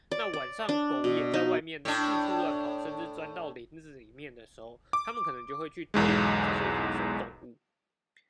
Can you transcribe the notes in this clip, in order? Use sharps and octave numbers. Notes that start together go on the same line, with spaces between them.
D5
D5
D4
B2
D#4
A2 D4
D6
B1 E2 G#2 G#3